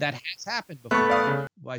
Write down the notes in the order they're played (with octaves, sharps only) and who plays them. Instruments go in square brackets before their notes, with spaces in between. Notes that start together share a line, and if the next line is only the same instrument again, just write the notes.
[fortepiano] A3 B3 [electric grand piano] C#6 F#6
[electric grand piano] D5 F5 D#6
C#3